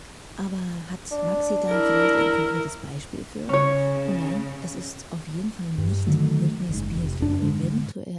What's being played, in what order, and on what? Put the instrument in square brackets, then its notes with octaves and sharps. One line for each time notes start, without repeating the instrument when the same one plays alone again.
[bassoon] D4
[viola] E4 A#4
[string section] C#3 [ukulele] C#4 C#5
[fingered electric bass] G2
D3 D#3 F#3 A3
F#1 G#2
F1
F#2 D4
G#2 D3 G#3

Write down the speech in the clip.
Aber hat Maxi da vielleicht ein konkretes Beispiel für? Und nein, es ist auf jeden Fall nicht Britney Spears, wie man eventuell